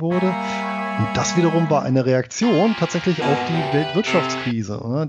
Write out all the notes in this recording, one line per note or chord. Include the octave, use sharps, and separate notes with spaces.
G3 A#3 C#5 E5 G#5 B5
A#2 F4
A#3 G4
G#2 B2 D3 D#3 A#3
E2 G4
B4
C3 C#4 D4 A4 F5 A5